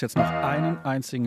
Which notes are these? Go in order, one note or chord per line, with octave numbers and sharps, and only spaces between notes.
E2 D#5 F5 F6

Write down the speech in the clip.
jetzt noch einen einzigen